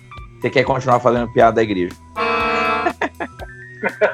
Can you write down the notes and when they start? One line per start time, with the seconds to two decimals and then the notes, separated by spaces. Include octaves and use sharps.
2.17 D3 E3 A3 A#3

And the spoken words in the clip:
Você quer continuar fazendo piada da igreja.